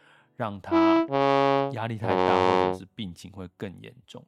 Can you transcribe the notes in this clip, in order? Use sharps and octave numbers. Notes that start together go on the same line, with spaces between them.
E4
C#3
F#2